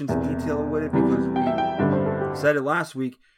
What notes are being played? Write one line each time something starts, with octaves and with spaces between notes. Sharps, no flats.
E1 E2 C3 E5
E2 C3 E3 G3
G5
E5
G5
A1 G2 D3 G3 E5
C5
A4
G4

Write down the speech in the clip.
into detail with it because we said it last week.